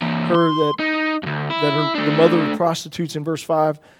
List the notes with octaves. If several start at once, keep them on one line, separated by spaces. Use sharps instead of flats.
E3 A#3
C6
D#4
D2 G2
E4
A3 D4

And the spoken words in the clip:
her that, that her, the mother of prostitutes in verse 5